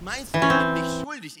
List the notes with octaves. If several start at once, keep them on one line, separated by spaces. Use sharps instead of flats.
E3
C#4
C4